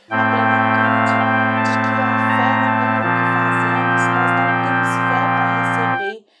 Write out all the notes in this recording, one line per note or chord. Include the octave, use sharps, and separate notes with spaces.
A2 A3 C4 G5
F5
G5
A5
A#5
A5
A#2 F3 C4 A5
G5
F5
G5